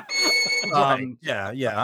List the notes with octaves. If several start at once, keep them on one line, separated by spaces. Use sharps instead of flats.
C#7